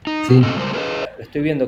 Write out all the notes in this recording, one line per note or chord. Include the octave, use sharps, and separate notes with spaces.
D#4
B2
G#2 F#3 C#4 A4 D#5
C#3 G3 G#3 A#4 C5
G#4 B4 C#5 D#5